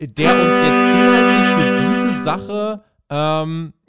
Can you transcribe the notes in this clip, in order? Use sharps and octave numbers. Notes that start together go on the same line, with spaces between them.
G3 B3